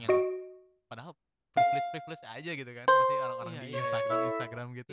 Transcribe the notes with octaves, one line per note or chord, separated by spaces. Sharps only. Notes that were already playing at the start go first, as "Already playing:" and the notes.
F#4 D#5 D7
F5
C5
C#5
E4 A4 E5